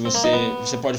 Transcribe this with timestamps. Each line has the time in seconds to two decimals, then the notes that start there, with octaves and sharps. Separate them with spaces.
0.05 C4
0.15 A#3
0.24 D#4
0.33 B3